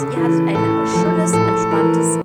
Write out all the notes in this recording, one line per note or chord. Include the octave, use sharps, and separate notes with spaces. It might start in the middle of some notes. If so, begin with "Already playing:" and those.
Already playing: C#3 A4
E3
A2 A4
F3 A4
A2 A4
E3 A#4